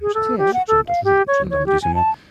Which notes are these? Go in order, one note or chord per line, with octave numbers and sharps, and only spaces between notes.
G#4
A4
G4
F#5
A4
F5
G4
C#5
C#5
G4
G#5
A5